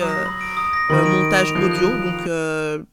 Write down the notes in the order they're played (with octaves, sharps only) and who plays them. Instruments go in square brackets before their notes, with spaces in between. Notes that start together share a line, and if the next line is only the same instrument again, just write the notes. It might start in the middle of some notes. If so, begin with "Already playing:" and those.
Already playing: [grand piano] F#3 [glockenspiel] D#6
[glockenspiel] A#6
B5
D7
D#6
A#6
[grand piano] D#3 [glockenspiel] B5
[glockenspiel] D7
D7
F7
[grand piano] F3 [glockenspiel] F#6
[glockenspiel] F#6
D7
F7